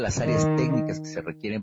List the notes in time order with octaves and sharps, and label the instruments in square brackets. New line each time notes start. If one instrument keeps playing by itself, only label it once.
[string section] D#3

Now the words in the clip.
las áreas técnicas que se requieren